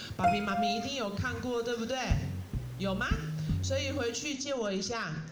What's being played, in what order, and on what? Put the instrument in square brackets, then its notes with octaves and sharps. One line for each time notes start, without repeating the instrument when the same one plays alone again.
[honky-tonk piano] F5 D#7
[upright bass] F#2
B1
D#3
F#2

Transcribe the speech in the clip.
爸比妈咪一定有看过，对不对？有吗？所以回去借我一下。